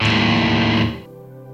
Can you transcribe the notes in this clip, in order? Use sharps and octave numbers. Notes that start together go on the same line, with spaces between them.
D#2 A2